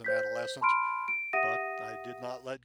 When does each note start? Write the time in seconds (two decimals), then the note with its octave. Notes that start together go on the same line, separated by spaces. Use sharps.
0.04 C5 G6 B6
0.61 A5 B5 C6 F6 D7
1.08 D7
1.33 G4 E5 F#5 D#6 A#6 D#7